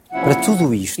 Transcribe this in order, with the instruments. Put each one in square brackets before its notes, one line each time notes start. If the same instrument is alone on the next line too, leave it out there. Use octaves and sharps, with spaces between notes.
[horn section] C3 F3 A#3 C#4 E4 [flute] F#5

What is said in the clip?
para tudo isto.